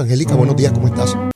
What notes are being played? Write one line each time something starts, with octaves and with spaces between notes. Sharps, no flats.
A2 D3
F#2 A#2
G2 B3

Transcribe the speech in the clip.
Angélica, buenos días, ¿cómo estás?